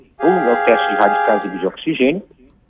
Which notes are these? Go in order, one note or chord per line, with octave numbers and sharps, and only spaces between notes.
G4 G#4 F5 G#5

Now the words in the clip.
Um é o teste de radicais de oxigênio,